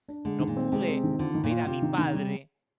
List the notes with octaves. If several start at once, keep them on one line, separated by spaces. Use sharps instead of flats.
D4
D3 G#3
D#3
A#2
C4
C3 G#3
C4
D#3
D3 F4
D#3
A#2
F4
C3 F4
D#3
D#3
G3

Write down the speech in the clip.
No pude ver a mi padre